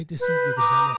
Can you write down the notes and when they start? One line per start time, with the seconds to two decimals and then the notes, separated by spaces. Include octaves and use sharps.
0.21 B4 G6
0.57 A#5 D6 D#6